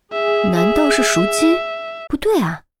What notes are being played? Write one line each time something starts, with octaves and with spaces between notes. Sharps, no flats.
G#4 E5
E5